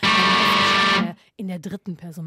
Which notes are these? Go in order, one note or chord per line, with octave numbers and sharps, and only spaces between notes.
G3 A3